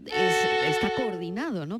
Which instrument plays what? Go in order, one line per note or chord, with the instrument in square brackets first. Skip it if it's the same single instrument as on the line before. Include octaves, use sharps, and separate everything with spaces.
[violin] F#4 A4